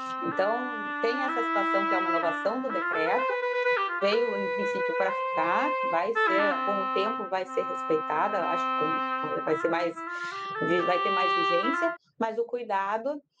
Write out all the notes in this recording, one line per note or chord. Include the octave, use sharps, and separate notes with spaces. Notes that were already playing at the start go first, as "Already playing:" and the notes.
Already playing: C4
D4
E4
D4
C4
E4
F4
A4
B4
C5
B4
B4
B4
B4
G4
F4
G4
B4
C5
A4
E4
D4
C4
C4
C4
C4
E4
F4
E4
E4
F4
F4
G4
A4
G4
E4
F4